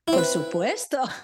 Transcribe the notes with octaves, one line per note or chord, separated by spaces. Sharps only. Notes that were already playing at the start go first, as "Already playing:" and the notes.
E4
C4
B4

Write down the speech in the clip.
Por supuesto,